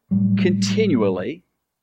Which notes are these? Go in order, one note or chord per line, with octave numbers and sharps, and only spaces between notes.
A2 F#3 G3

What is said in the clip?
continually,